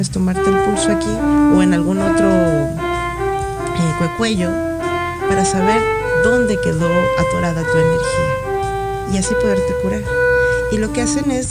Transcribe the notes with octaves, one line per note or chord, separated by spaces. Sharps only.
G4
E4
D4
E4
F4
G4
F4
E4
F4
G4
A4
B4
C5
B4
C5
G4
B4
B4
D4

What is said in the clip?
es tomarte el pulso aquí o en algún otro eh, cuello para saber dónde quedó atorada tu energía y así poderte curar. Y lo que hacen es